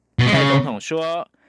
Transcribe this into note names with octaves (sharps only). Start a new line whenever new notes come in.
B2
G#3
C#3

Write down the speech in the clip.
蔡总统说，